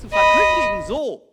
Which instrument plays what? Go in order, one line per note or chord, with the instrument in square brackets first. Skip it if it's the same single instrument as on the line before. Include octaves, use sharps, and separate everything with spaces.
[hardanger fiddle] D#5 B5